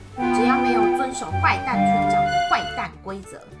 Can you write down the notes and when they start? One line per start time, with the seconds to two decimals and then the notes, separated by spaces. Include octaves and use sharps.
0.17 B3 F4 G5
1.30 F#2 G5
1.72 D3 G3 F5
2.24 F#6